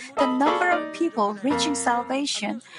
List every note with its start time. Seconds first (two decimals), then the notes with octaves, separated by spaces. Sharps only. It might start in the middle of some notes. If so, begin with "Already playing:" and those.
0.17 A4 D#5 B5
0.46 G#4 A4 D5 F5 B5 C#6
0.71 D#4 D5
1.50 F2 A#3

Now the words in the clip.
the number of people reaching salvation,